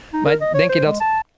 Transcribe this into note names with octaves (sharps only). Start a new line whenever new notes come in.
D#4
A#4
D#5
C#5
C5
G#3
A5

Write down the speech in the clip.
Maar denk je dat...